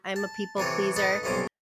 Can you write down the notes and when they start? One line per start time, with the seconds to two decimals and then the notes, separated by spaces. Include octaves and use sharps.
0.16 A5
0.57 C3 E3 A4 C#5
0.96 D#4 A4 B4 D#5 A5
1.23 B1 C3 G3 C#4 C5 D6